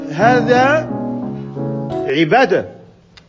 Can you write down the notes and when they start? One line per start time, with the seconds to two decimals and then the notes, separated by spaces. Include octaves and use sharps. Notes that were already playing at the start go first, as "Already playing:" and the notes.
Already playing: C#4 D#4
0.21 D2 C3 D#3 D4 E4
0.55 B1 D#4 F4
0.89 B2 G#3 C#4
1.22 C#2
1.55 C#3 E3 A3 C#4
1.90 E4 F#4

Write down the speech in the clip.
هذا عبادة.